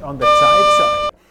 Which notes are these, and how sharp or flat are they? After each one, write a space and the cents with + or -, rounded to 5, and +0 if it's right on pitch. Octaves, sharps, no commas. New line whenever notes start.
D5 +25